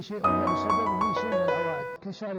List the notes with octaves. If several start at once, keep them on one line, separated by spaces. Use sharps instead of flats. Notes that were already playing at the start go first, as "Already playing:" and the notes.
F#2 F#3 B3 D#4 D#6
C#6
C#6
B5
C#6
B4
C#5
B4